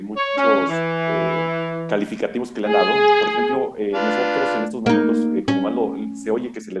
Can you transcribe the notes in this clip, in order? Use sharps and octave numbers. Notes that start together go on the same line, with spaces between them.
C#5
C#4
E3
G#4
D4 F4 B4
A#3 D#4
C#4